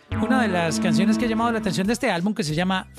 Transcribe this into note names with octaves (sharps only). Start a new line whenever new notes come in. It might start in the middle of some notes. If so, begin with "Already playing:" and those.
F#2 A3 D#4 E4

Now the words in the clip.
una de las canciones que ha llamado la atención de este álbum que se llama